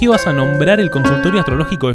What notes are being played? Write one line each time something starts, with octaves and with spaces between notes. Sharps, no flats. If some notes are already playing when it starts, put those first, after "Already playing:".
C5 C#5 G6
C#4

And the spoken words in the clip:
que ibas a nombrar el consultorio astrológico de